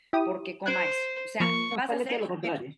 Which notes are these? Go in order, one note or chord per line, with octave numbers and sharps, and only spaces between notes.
E4 G4 D#6
C5 F#6 G#6 D7
F3 A#3 C#6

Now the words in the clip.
porque coma eso. O sea, vas a hacer todo lo contrario.